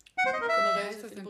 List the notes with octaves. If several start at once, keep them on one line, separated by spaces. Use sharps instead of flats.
F#5
C5
D#5
A#4
E5